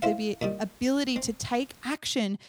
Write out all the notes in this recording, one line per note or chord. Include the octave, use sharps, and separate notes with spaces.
E4 C5 F5
A#2 D#3 G3
C4